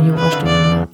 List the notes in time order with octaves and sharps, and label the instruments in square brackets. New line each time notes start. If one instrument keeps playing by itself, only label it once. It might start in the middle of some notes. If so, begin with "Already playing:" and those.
Already playing: [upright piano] C#3 E3
[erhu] B4
[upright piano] D3
[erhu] D5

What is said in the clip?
Mit dem Jurastudium, ja.